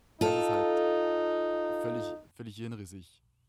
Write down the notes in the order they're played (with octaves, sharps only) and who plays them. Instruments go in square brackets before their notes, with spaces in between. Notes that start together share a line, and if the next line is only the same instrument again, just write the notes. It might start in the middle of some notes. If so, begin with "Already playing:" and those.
[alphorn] D#4 [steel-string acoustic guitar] F4 A4